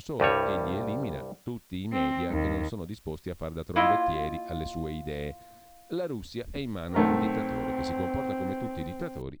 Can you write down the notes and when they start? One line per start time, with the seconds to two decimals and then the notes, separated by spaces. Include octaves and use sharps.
0.20 C2 G2 G3 C#5
1.92 C4
2.30 D#2
3.76 A#3 E4 F4 D#5 F5
6.94 B1 A3 C4 A#4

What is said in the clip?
solo, egli elimina tutti i media che non sono disposti a far da trombettieri alle sue idee. La Russia è in mano a un dittatore che si comporta come tutti i dittatori